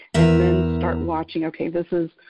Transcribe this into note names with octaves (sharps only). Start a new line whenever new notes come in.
E2 A#4 E5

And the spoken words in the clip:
and then start watching okay this is